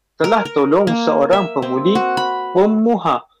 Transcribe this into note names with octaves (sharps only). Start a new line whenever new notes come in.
A#4
A#4
A#3
E5
C4
F#4
B5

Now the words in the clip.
telah tolong seorang pemudi ummuha